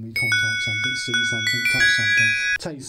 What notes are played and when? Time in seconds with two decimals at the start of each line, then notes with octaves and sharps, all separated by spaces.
0.16 C#7
0.32 F#6
0.84 F#6
1.14 F#6
1.47 B6
1.65 D7
1.80 G#6
2.18 D#7